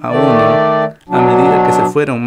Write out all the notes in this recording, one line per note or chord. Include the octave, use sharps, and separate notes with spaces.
D#3 A3 D5
B2 F#3 D4